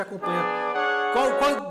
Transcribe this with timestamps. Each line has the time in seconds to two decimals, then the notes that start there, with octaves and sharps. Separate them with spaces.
0.22 B3 D4 G#4 D5
0.73 D4 G#4 C#5 F#5
1.24 G#3 C#4 F#4 C#5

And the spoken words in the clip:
acompanha. Qual, qual